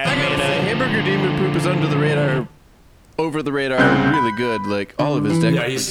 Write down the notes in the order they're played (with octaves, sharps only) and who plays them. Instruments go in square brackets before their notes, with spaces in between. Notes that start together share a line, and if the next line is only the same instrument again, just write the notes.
[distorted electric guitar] D3 F3
[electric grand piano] C2 C#3 C4 F#6 G6
B5
[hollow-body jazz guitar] D3
E3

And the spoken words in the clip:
I gotta mana? say, hamburger demon poop is under the radar, over the radar, really good. Like all of his deck. Yeah, he's,